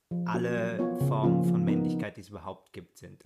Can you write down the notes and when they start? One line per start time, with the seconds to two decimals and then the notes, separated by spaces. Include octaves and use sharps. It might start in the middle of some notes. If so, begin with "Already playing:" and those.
0.11 F3
0.34 A#3 C#4 F#4
0.57 F#3
0.78 B3 F4 A#4 C#5
1.01 C#3
1.23 F3 A#3 C#4 F4
1.46 F3
1.68 B3 D#4 A#4